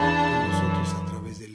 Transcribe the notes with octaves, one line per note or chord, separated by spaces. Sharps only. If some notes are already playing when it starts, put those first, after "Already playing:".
Already playing: E2 C#3 E3 D4
F#2 E3